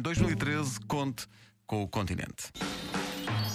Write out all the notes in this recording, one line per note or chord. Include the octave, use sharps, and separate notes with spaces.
A2 G3